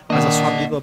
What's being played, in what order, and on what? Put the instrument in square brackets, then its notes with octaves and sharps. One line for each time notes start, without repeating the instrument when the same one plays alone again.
[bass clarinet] D#3 [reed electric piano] A#3 [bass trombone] D4 [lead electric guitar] D#5 F#5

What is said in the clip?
mas a sua amígdala